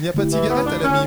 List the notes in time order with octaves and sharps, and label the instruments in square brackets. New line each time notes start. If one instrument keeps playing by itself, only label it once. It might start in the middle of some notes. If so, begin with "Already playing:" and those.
[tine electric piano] D3 A3 E4 G4
[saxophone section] E3
B3
D4
C#4